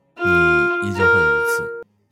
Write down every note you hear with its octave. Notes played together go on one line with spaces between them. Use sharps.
F4
A#4